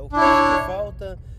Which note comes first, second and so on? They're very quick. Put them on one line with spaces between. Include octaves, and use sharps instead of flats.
D4 E4 C#5